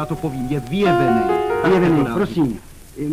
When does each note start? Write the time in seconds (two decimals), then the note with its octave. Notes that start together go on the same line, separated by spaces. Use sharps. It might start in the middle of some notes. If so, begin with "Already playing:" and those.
Already playing: F#4
0.86 F4
1.08 F#4
1.29 G#4
1.50 A#4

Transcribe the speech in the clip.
já to povím, je vyjevený. Vyjevený, prosím.